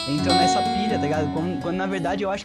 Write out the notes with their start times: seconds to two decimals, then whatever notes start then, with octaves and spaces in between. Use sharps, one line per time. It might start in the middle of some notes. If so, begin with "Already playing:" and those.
Already playing: E4
0.18 F#2
0.30 F#4
0.42 A#3
0.65 A#3
0.89 F#2
1.14 F#2
1.37 C#4
1.61 C#4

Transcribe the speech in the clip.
Entram nessa pilha, tá ligado? Como- quando na verdade eu acho